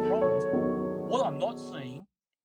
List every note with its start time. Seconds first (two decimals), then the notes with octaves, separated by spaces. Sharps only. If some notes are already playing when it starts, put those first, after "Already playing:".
Already playing: E2 D#3 F#3 A4
0.21 C#5
0.53 E2 D#3 F#3